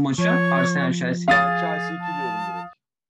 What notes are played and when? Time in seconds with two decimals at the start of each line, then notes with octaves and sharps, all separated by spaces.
0.18 F3 C#5 C#6
1.28 G#4 F5 D#6 A6
2.00 A5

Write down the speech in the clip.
maça? Arsenal Chelsea'ye. Ben Chelsea 2 diyorum direkt.